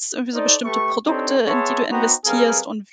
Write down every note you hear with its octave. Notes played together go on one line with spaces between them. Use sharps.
D#4 A4 C5 D5
A3 G4 A4 B4 C#6
C4 D4 D#4 G4 A4 C#5
B3 G#4 C#5 E5 A5 C6
B3 D#4 F#4 C5 G5 A#5
G3 C4 G#4 A#4 B4 F5